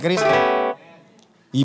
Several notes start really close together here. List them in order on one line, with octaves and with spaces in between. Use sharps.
A3 G#4 G4 C#4 B3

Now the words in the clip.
Cristo. Y